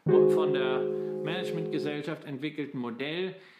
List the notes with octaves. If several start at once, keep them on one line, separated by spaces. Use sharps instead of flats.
D#3 G3 G#3 F#4 G#4 C5